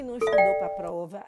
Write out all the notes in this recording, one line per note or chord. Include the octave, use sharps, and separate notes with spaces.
A4
E5
D5
G5